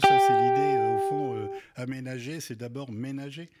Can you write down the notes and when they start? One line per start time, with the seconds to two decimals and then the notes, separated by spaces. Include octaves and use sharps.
0.04 G4 G5